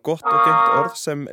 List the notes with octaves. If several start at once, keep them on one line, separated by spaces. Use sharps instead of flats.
A#3 C#4 A#4 F5 C#6 D#6